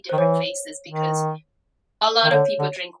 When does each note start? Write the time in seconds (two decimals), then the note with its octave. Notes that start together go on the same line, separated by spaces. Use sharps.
0.09 D#3 C5
0.18 E3 C#5
0.89 D#3
2.24 D#3
2.31 D3 C#5
2.59 D3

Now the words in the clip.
different faces because a lot of people drink